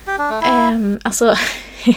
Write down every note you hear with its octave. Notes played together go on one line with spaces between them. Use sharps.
G4
D4
A3
E4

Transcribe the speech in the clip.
Um, alltså,